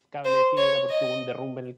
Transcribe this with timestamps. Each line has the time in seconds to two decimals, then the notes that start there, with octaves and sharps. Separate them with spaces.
0.25 C5
0.57 C#5
0.89 D#5